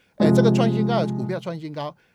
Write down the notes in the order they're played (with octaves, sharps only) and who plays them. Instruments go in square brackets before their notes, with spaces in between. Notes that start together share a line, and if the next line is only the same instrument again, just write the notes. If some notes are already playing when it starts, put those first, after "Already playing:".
[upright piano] C3 F3 G#3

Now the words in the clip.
诶，这个创新高的股票创新高，